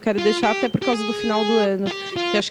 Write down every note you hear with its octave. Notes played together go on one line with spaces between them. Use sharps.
F4
G4
G4
G#4
F4
G4
F4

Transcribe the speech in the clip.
quero deixar até por causa do final do ano. Que acho